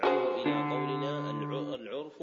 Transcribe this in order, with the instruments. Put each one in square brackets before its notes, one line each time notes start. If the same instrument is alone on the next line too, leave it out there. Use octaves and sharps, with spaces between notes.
[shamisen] F#4 G#4 C5
[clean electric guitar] D3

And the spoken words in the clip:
عنه إلى قولنا العرف